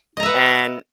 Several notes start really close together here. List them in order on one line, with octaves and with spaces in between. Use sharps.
D#5 A#5 E5 B4 F#5